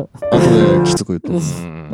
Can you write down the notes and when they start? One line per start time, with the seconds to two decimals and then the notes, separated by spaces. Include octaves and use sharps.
0.22 D5
0.32 D2 D3 F3 C5
0.61 C5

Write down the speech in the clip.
後できつく言ってます。